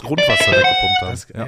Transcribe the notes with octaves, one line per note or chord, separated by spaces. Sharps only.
D5
E5
E5
C5
F#5